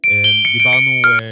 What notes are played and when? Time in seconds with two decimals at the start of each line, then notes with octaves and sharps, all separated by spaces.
0.04 D7
0.24 G7
0.45 C#7
0.60 D7
0.73 C#7
1.04 F6